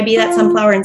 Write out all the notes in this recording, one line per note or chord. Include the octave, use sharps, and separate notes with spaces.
F4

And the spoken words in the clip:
be that sunflower in